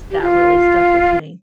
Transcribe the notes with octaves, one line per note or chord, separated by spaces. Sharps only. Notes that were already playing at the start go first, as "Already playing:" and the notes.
G4
F4